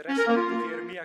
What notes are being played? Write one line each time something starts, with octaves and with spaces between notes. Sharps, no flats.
C#4
A#4
A#3
F4